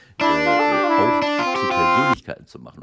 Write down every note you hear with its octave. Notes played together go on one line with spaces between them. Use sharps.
D4 E4
F4
A4
G4
F4
E4
E4
D4
F4
C4
G4
F4